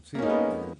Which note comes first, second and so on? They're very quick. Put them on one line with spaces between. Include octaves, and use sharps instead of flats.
A#3 C#4 D#4 G#3 B3